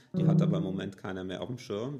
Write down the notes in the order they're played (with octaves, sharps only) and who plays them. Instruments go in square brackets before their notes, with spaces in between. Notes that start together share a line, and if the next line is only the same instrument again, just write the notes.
[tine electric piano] F#3
E3
D#3